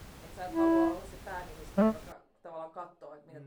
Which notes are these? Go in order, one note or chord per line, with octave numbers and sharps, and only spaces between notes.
E4
G3
A3